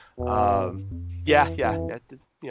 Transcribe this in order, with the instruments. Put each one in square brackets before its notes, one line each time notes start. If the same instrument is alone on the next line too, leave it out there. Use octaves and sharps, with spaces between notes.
[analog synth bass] E2 [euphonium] B2
[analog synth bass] F2
G2
G2
F2
[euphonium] E3
[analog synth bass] F2 [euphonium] E3
[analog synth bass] G2
F2